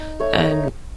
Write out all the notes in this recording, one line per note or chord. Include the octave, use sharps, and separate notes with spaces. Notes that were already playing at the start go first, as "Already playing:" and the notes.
Already playing: D#4
A3 C#5
D#4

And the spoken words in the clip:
um,